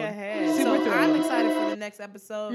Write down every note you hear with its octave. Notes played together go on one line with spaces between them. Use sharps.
D#4 E4 F#4 C5 E5 B5